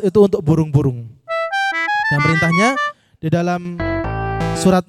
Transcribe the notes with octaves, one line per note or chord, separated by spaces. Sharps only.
E5
G5
E4
G#5
A5
D4
G4
C#6
D5
F#1 E4
A1 G4
E3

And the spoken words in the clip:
itu untuk burung-burung. Dan perintahnya di dalam surat